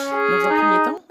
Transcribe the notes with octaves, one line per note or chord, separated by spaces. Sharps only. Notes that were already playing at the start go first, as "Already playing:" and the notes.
Already playing: C#4
G#4
D#4